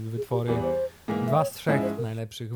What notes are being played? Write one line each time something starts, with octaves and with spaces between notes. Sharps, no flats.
G#4
G4
E2 E3 G3 A#4
C5
G#2 E3 A#3
E5
C#5
G#2 F3 G#3 C#4 E4 C#5
C5
A#4